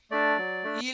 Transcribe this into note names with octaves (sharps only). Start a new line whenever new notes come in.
A3 D4 D5
F#3
A3 D4